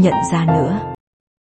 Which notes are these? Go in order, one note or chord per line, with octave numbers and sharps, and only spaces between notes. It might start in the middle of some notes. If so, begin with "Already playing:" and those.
Already playing: F2 D#3
G5 A#5
F2 C3 D#3 F5 A5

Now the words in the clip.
nhận ra nữa.